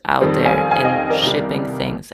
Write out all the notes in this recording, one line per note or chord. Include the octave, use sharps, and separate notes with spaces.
F2 D#3 G3 C4
F5 G#5
F5 G#5
D#5 G5
A#4 D5
C2 C3 G3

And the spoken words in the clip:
out there and shipping things.